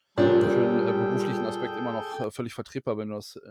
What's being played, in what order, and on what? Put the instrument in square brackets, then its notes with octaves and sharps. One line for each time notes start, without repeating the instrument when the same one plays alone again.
[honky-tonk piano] A#2 [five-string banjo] F3 C#4 D4 [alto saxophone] G3 [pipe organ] G#4 A4 G5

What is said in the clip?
einen für einen äh, beruflichen Aspekt immer noch äh, völlig vertretbar, wenn du das äh,